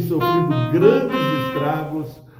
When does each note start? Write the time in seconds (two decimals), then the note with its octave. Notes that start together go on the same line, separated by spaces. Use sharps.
0.20 F4
0.50 D#4
0.81 C#4
1.10 C4